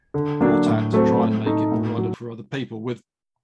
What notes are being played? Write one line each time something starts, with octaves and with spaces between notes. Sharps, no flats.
D3
F#3 A#3 D4
A2
F#3 A3 C4
A2
A3 D#4
A2
F#3